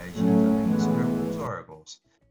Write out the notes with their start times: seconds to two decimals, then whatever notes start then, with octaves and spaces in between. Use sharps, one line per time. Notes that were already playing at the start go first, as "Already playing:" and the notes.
0.13 A2 F#3 A3 C#4
0.65 A2 E3 G#3 B3